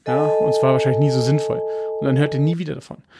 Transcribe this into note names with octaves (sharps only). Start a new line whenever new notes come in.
A4 D#5 G#5 A5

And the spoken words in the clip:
Ja, und es war wahrscheinlich nie so sinnvoll. Und dann hört ihr nie wieder davon.